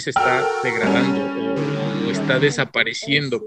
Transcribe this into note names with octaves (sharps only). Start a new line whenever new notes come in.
F#4 A4 A#4 G5 E6 F6
G3 C#4
D3 D#3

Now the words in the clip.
se está degradando o, o, está desapareciendo.